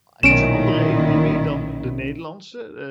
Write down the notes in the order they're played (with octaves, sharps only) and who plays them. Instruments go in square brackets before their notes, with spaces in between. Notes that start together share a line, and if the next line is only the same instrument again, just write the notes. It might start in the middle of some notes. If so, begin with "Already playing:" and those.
[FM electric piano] B1 C#4 [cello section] A#2 D#3 E4 [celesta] D7 E7